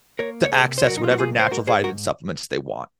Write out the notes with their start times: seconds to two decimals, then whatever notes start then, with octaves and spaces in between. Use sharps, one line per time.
0.19 A#3 A#4 C#5
0.41 C#2 C#5
0.52 G#4 C5
0.63 C3
0.78 C5
0.85 F#3 F#4 A#4
0.97 D#4
1.04 F4
1.07 A#3 F#4
1.18 F4 G#4
1.29 C#2
1.40 C5
1.51 G#2 F#4 A#4
1.67 G#4 C5
1.74 G#2
1.84 F#4 A#4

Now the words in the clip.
to access whatever natural vitamin supplements they want.